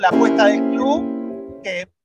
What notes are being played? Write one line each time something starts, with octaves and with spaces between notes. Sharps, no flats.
A#3 C4 C#4 E4 G4 C5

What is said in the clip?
La apuesta del club, que,